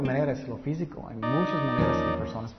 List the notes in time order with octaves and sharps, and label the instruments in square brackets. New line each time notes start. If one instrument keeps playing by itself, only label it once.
[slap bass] C4
[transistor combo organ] D#4 D5
[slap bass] E2 D#3 [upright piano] F3 A#3 C#4